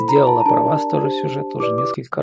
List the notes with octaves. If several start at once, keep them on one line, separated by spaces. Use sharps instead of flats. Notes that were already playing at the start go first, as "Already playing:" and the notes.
Already playing: E4 A4 C5 B5
A#5
A5
A#5
D4 G4 A#4 D5 A5
D4 G4 C5
E4 G4 B4 D5 D6
D6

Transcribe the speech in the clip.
сделала про вас тоже сюжет уже несколько